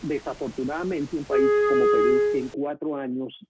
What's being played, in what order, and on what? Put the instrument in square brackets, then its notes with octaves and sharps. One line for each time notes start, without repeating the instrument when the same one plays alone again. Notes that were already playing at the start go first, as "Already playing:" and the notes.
[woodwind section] G#4